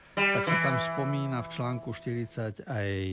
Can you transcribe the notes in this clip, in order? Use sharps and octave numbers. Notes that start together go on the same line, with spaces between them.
G3
E3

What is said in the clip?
tak sa tam spomína v článku 40 aj